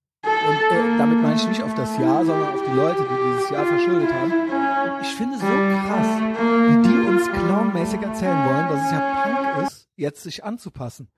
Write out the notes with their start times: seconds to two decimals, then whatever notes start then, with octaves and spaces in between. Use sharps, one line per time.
0.25 A4
0.72 A#3
1.19 A3
1.66 A3
1.97 E4
2.29 G4
2.61 G4
3.07 G4
3.55 F4
4.01 E4
4.49 C#4
5.42 G3
5.90 A3
6.36 A#3
6.83 F4
7.30 G3
7.77 A3
8.24 C#4
8.72 C#4